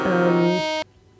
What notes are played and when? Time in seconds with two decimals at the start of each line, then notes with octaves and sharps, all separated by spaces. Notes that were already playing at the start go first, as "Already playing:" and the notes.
Already playing: C3 D#3 F#3
0.24 D#4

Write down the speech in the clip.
Ähm,